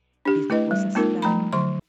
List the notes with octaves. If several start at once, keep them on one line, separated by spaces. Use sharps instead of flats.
D4 G4
A3 E4 B4 D#5
G3
A3 B3 D#4 F4 A#4
F3 A3 A#5 B5
D3 F#3 C6